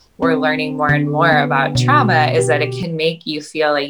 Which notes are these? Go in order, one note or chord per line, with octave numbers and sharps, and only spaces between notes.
C4
D3
B3
B2
G4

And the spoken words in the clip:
we're learning more and more about trauma is that it can make you feel like